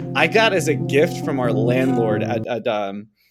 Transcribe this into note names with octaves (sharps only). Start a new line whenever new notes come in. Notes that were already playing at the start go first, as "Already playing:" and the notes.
Already playing: C3 F3 D4
B3
D4
C3
F3
B3
D4
C3
F3
B3
A2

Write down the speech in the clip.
I got as a gift from our landlord at, at um